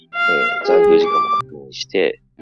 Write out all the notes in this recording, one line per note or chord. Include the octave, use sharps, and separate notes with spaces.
F5
G#4
D6